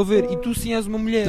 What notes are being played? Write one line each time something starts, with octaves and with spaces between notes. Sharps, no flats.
B3